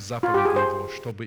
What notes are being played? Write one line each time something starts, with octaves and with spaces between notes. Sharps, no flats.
F4
G4
G#4
C5